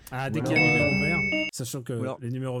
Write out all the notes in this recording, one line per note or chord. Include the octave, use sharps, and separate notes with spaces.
B2 D#3
C2 A#3 B3 C#7 E7
F2 D3 D5
C#2 G3
D#4 F7